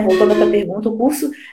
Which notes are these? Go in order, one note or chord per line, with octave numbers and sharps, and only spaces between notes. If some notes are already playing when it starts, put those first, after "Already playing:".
F#4
F4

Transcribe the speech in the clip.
Voltando à tua pergunta, o curso